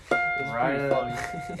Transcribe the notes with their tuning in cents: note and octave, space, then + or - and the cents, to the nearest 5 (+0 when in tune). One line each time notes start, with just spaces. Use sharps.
F5 +15
F5 +25